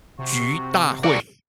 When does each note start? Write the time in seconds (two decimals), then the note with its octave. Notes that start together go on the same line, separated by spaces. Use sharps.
0.19 C3 F#4
1.03 F#4 A4 D5 G#5 A#5 C6